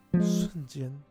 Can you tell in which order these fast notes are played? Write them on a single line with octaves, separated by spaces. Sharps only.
F3 A3 G#3